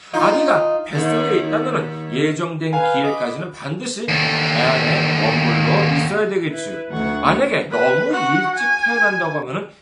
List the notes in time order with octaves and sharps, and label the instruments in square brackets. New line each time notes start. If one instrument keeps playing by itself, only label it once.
[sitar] D#4 F4
D#2
[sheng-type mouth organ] B4 [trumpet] F5 [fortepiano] G#5
[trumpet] D#5 [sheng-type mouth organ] B5 D6
[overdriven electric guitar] D#2 D3
[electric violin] E4 B4
[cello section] D2 [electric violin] F#5 C#6
[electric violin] B4
F#4 F#5
G#5